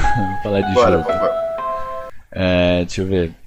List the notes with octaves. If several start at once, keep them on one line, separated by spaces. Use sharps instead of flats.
G#5
F#5
E5
C5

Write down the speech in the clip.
vamos falar de Bora, jogo. Vamos. É, deixa eu ver.